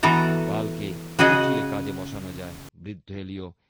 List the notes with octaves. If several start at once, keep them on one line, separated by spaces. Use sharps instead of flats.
E3 B3 F#4 A4 A#5
C#3 F#4 G#4 D#5 F#5